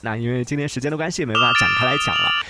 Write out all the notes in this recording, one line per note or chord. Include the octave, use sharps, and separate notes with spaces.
D6 D#6 F6 E7 F7 G7
A6 D7
D6
F7 F#7